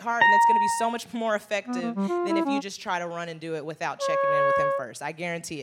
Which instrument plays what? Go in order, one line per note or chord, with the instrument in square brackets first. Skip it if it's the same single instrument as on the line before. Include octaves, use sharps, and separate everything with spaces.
[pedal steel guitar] A#5
[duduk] B3
A#3
G3
F4
E4
C#4
[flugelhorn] C#5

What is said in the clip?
heart, and it's gonna be so much more effective than if you just try to run and do it without checking in with him first. I guarantee